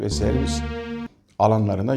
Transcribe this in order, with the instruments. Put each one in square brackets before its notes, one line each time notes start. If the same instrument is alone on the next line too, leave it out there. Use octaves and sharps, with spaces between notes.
[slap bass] D2 [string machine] A#3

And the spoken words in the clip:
ve servis alanlarına